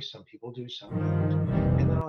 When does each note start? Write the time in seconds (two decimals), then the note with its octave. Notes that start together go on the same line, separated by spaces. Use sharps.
0.88 G2 D#3 F3
1.47 F1 A#1 C3 D#3 E3 G3